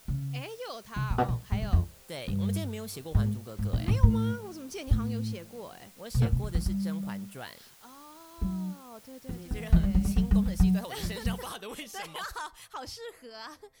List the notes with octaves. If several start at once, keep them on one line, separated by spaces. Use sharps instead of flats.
C#3
C#3
A#2
B2
A#2
G#2
G#2
F2
G2
G#2
G#2
A2
A2
A2
A2
B2
A#2
B2
F3
F3
G3
F#3
F3
E3
F3
G3
F#3
G3
F#3
G3
F#3
F#3
F3
F#3